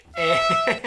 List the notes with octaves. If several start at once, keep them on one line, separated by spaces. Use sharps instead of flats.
E5